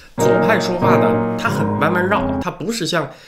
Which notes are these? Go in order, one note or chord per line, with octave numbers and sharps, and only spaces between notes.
A#2 F#3 A#3 D#4 A#4
A#2 F#3 A#3 D#4
G#1 G#2 D#3
F2 C#3 G#3 C#4